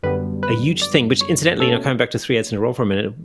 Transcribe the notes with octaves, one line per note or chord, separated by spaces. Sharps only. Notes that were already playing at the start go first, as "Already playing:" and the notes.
F#2 D3 G3 B3 B4
B4
D5
C#5
B2 A3 C#4 A4